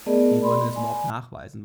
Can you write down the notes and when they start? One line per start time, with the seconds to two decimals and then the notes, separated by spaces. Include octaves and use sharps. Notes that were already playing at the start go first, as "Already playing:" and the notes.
0.06 A3 B3 G#4 A#4 D5 D#5
0.41 D5 B5 C6
0.76 G#5